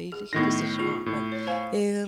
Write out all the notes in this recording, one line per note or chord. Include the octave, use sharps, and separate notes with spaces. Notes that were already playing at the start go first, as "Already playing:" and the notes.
G#4
A2 D#3 B3 D#4 A#6
F4 G#4
A2
C#5
C5 F5 G#5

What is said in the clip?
Y le dije, qué sé yo. Bueno, eh,